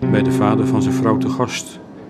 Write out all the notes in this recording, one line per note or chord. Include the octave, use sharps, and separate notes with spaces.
C3 F#3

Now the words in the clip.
bij de vader van zijn vrouw te gast.